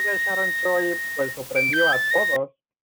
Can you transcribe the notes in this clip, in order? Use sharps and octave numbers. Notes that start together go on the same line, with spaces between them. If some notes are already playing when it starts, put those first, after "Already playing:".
Already playing: A#6
D7
G6
A6
A#6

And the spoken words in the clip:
de Sharon Choi, pues sorprendió a todos,